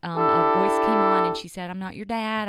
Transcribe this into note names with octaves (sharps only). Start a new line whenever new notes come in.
D4 E4 G4 A4